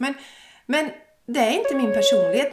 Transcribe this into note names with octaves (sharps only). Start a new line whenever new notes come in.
C#5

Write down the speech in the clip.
Men, men det är inte min personlighet.